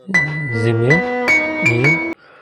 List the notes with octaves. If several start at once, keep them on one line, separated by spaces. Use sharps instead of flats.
B6
A#3
B3 B6
D#4 C#7
E4 D7
C#7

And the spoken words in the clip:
земя и